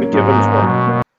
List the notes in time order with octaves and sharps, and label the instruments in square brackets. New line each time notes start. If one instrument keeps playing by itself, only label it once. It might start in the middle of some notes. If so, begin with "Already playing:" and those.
Already playing: [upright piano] F#3 A#3 C#4
[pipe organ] G#2 [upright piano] F#3
[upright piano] A#3 C#4
[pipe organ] B2 [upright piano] F#3
[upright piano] A#3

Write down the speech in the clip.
be given for.